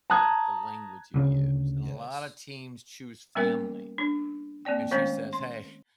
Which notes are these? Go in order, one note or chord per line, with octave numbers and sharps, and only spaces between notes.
A5 A#5 D#6 F#6 G#6
D2 C#3 C#4
G3 A#3 B3 C#4 A#4 E5
D4
A#3 C4 D5 G5
D#3 G#3 A3 B3 C#4
C6